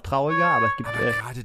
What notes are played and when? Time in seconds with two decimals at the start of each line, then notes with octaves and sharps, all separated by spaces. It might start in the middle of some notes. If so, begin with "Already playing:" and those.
0.30 C#5
0.87 D5